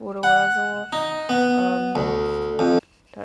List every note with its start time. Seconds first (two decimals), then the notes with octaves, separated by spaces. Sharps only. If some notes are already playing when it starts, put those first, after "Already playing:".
0.23 F#5
0.93 D#4
1.29 B3
1.95 D2
2.59 F2